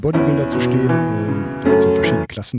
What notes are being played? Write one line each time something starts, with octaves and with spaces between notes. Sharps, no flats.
E2 C#4 E4
B2
E3
C#3
F#2 A3 C#4
E3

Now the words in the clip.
Bodybuilder zu stehen. Ähm, da gibt es ja verschiedene Klassen.